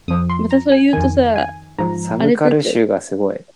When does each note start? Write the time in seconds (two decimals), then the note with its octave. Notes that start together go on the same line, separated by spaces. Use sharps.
0.08 F2 F3 D#6
0.30 C6
0.51 A#5
0.72 G#5
0.93 F2 D#3 G#5
1.36 G#5
1.78 G#2 F3 A#5